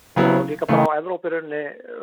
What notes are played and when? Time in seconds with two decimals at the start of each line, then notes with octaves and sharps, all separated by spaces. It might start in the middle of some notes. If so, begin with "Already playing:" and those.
0.16 C#3 F#3 B3 E4
0.68 C#3 E3 A3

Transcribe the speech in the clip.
og líka bara á Evrópurunni